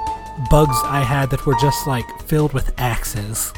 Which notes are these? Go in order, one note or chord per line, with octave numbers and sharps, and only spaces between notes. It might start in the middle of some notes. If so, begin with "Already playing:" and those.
Already playing: A5
D6
A#5